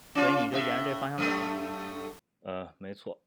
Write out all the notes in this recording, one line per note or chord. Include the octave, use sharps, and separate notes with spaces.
C#4 F4
A2 C5 E5
F#2 A3